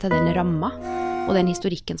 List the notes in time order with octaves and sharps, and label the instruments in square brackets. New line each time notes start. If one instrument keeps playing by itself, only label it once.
[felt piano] E2 D#5 [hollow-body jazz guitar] B4
[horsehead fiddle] F4 [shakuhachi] F#5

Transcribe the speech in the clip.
til den ramma og den historikken